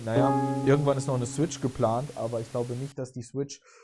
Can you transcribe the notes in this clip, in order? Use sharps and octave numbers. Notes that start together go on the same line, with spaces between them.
C3 C#4 G#4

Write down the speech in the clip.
Naja, irgendwann ist noch eine Switch geplant, aber ich glaube nicht, dass die Switch